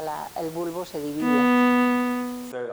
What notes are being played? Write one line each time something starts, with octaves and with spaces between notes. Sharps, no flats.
B3